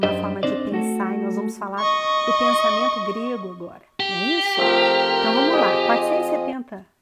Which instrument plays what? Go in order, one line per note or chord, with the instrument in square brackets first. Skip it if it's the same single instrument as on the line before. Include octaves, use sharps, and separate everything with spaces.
[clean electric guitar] F#2 D4 G4 C5 D#5
C4 D4 D#4 C5 D5
A3 F#4 A4
[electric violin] D#5 C#6
[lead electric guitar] G4
[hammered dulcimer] F3 A3 C4 [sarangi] A#4
[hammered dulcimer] G#4 G#5 [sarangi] D#5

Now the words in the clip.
na forma de pensar, e nós vamos falar do pensamento grego agora, não é isso? Então vamos lá, 470